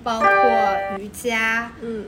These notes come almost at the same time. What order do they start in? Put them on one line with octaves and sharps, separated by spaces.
D5 G4 G5